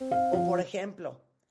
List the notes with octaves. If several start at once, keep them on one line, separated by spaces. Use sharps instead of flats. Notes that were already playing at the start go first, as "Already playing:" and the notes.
Already playing: C4
F5
F3 F5